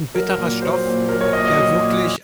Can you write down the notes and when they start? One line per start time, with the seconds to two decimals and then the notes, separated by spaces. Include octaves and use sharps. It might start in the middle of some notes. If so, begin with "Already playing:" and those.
0.14 F#3 A#4
0.38 A#2
0.62 F#3 C5
0.86 A#2
1.09 F#3 A#4
1.21 C#5
1.33 A#2 D#5
1.45 D#5
1.56 F#3
1.80 A#2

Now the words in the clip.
ein bitterer Stoff, der wirklich